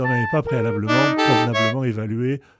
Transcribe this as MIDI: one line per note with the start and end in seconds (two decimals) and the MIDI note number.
0.04 0.36 81
0.45 0.76 70
0.88 1.09 62
0.88 1.44 63
1.18 1.43 67
1.18 1.43 69
1.54 1.68 73
1.54 1.69 76